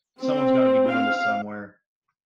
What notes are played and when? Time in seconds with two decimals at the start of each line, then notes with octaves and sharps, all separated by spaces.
0.21 C4
0.90 F5